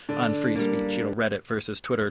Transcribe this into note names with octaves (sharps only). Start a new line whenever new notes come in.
D3 D4
G3 A#3 D4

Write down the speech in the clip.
on free speech. You know, Reddit versus Twitter.